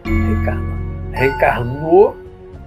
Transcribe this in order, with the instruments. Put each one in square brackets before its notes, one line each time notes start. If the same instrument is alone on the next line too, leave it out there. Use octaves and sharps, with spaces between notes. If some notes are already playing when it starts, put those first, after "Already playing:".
[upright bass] F1 D#3 [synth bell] A3 E4 C#7
[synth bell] A5 F#6